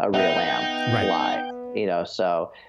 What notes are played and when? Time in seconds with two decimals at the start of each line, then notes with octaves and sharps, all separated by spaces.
0.14 B3 D#4 E5 F#5 G5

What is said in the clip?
a real amp Right. live. You know, so